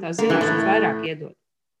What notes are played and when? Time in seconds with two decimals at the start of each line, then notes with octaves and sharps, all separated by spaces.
0.19 A#3
0.30 E3
0.41 A2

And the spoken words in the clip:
tās zināšanas vairāk iedot.